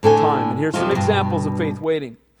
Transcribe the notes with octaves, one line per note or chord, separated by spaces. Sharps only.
A2 D3 A4 G#5
F2 C3 F3 D#4 F4
G2 B2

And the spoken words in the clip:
time. And here's some examples of faith waiting.